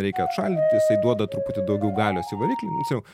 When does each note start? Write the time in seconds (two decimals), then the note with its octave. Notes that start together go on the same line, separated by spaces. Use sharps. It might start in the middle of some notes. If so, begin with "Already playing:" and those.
0.13 F#5
0.26 F5
0.39 E5
0.52 D#5
1.29 C#5
1.48 C#5
1.68 D5
1.81 F5
1.94 F#5
2.07 G#5
2.26 A#5
2.73 A#5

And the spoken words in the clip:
reikia atšaldyti, jisai duoda truputį daugiau galios į variklį, nu, tiksliau,